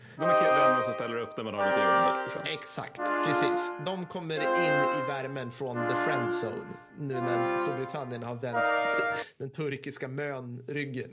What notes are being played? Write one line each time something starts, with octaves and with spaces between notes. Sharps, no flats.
D#4 G4 C5 D#5 G5
C4 G4 A#4 D5 G5
G#3 D4 F4
G#3 C4 F4 C5
G#3 D4 F4
G3 C4 F4
D#4 A#4 D5 F5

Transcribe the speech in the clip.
De är vännen som ställer upp när man har lite jobbet. Liksom. Exakt, precis. De kommer in i värmen från the friend zone. Nu när Storbritannien har vänt den turkiska mön ryggen.